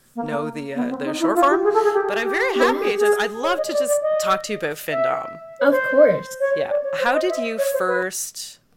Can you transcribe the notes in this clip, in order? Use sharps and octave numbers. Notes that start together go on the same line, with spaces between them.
A#3
A#3
B3
C4
D#4
E4
F4
G4
G#4
A4
G#4
G4
G4
G4
G4
G#4
G#4
C#5
D#5
D5
D5
D#5
E5
C#5
C5
C#5
D5
C#5
C5
D#5
E5
C#5
C5
B4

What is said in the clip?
know the uh, the short form. But I'm very happy Yes. to I'd love to just talk to you about findom. Of course. Yeah. How did you first